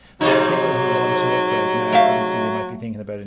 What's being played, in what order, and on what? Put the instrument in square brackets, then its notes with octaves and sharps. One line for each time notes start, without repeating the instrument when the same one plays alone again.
[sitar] G#2 C3 D#4 [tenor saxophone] F#3
[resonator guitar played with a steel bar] A3 E5 F5